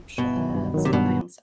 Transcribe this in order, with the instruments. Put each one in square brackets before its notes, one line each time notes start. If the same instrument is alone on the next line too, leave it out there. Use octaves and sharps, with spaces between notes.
[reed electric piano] G2 [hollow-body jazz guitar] B2
[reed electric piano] D#3 F#3
G2
D#3 F#3
[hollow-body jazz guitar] C3
[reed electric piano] G2 [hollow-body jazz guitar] B2